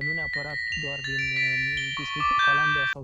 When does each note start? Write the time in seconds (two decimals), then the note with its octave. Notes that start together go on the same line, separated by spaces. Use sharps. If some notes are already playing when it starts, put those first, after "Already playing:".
0.01 B6
0.33 A#6
0.50 B6
0.72 F7
1.04 A6
1.19 D7
1.36 B6
1.77 G7
1.97 C#6
2.20 D6
2.39 G6